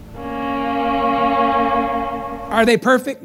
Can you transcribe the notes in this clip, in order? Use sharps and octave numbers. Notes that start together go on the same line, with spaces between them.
A#3 C#4